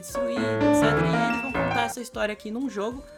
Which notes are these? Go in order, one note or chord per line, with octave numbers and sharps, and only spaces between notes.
C#5
A2
D4
D2
E3
A#3
E7
A1
G5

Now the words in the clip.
destruído, etc. E aí eles vão contar essa história aqui num jogo.